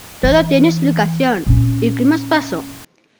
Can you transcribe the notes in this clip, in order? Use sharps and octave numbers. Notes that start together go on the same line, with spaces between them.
E3
A#2 C#4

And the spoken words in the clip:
Todo tiene explicación. ¿Y qué más pasó?